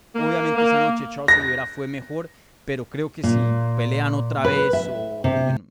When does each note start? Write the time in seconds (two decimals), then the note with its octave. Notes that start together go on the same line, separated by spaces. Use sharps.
0.15 A#3
0.56 A#3
1.28 A#6
3.23 A#2
4.45 B4
4.73 E5
5.24 C3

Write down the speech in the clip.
Obviamente esa noche Charles Oliveira fue mejor, pero creo que si pelean otra vez o,